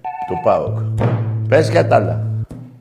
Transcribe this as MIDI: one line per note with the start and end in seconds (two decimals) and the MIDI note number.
0.04 0.57 78
0.04 0.57 81
0.67 2.43 45